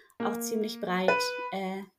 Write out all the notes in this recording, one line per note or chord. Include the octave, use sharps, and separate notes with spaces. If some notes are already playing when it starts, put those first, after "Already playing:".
A#3
B4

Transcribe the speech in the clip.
auch ziemlich breit äh,